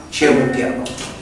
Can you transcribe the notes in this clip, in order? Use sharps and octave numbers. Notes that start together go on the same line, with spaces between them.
F#4
B3
C4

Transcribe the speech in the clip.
чем у первого.